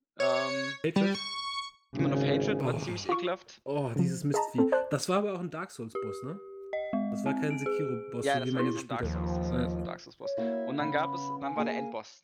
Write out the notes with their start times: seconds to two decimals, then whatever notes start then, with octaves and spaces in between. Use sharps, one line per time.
0.20 C#5
0.96 G3
1.15 C#6
1.97 G#1 C#3
3.09 F4 C#6
3.96 C#3 F3
4.34 G#4 D#5 A5 A#5
4.58 C4 A4
4.72 C5 D5 A5 F#6
5.95 G4
6.73 D#5
6.93 G#3
7.26 C4
7.50 D7
7.66 G#4
8.30 G7
8.59 E4
9.03 D#2 F3
10.23 C#5
10.37 A#3 E4 F#4
10.79 C#3 B3 B5
11.43 G#5
11.56 A#3 G#4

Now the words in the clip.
ähm, Hatred. Demon of Hatred war Oh. ziemlich ekelhaft. Oh, dieses Mistvieh. Das war aber auch ein Dark Souls-Boss, ne? Das war kein Sekiro-Boss, ja, so wie man ja ihn gespielt Dark hat. Souls, das war Ja. so ein Dark Souls Boss. Und dann gab es, dann war der Endboss.